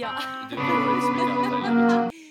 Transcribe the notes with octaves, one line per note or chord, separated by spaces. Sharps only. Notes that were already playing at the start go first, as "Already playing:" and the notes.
C4
C#3 B3 D4 B4
F#3 A#3